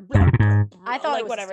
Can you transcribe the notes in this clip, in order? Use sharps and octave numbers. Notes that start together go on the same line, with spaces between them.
G2
F2
C3
A#2
G#2